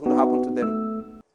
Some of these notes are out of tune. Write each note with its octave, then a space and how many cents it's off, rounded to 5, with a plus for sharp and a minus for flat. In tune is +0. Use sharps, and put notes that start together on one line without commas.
B3 +20 D#4 -25 F#4 +25
A3 +0 E6 +0